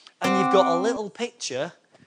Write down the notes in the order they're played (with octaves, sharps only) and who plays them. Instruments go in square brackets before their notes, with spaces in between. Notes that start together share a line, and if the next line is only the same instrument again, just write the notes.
[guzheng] C4 [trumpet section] F#5 D6